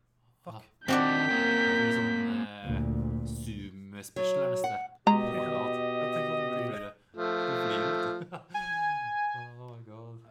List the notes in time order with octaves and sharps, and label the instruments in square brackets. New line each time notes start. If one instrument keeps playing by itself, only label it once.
[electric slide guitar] D#3 F3 D4 [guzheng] C4 F#4 D5 [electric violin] G6 B6
[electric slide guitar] A#3 C#4 G5 [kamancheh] A#4
[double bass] D2 A#2
[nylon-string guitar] F#3
F#5
[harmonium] B2 G4 [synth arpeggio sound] G#3 [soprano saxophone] D#5 [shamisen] A#5
[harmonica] F3 A3
[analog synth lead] G#5